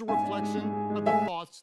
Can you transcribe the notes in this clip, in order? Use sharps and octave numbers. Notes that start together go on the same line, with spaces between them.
G#2 E5 G#5
D4
G#3
G#2
G#3
G#3
A3 E5 G#5